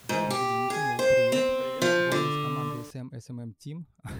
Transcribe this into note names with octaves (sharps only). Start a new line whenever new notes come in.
G#2
G4
G#4
C5
C4
F3
D3